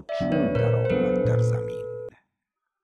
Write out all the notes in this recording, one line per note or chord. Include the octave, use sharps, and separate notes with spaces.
D5 E5
F#3 B3 D4
B4 C#5
A#2 A#4 C5
C5
F#3 B3 D4 A4 B4
A#2